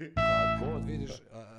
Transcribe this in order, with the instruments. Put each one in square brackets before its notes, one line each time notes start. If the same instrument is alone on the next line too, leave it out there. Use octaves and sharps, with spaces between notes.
[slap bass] A1 A2 [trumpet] E5